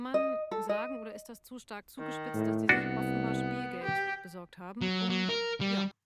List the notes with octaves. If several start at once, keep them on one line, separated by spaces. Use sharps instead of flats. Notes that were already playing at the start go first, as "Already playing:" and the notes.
D#5
A4
D#5
D#3
A2
C2 B3 D4 F#4
G4
F#3
F#3
A#4
G3